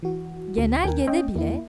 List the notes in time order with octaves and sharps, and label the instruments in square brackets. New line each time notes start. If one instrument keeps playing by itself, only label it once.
[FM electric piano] E3 F#4
[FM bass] D2
[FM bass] D#2 [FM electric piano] A#4 G5 G#5
[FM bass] C#4 [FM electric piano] D#5 G5
[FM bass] E2 [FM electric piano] A#3 E4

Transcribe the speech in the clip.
Genelgede bile